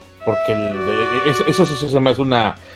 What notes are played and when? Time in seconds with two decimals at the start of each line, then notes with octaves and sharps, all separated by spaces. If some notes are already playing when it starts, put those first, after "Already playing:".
0.23 E5
0.74 F#4 D5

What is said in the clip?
Porque el de- eso, eso sí se me hace una